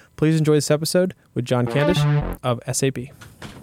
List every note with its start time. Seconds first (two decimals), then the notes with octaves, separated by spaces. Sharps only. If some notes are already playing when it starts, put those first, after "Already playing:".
1.67 A#2
1.79 D4
1.96 D3
2.21 F1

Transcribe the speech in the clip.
please enjoy this episode with John Candish of SAP.